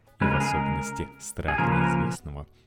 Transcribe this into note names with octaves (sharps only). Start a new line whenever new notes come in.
C#3 G#3 C#4 B4
A#4
G#4
A#4
G#4
C#3 F3 A#3 C#4 A#4
B4
A#4